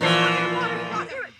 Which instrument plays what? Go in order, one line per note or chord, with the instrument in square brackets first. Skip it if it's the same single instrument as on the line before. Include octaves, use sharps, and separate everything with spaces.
[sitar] A#2 E3 F3